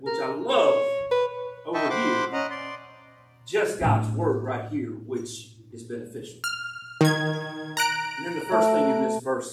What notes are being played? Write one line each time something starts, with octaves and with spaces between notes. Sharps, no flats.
A#4
C#5
B4
D#5 E5 G5 A5 B5 C#6
C5 F#5 B5 C6 D6
C#4 D#5 F#5 A#5
D5 C6
A2 D4
F6
D#3 G#6
A#5 F#6 D7
A3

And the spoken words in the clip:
which I love over here, just God's Word right here, which is beneficial. And then the first thing in this verse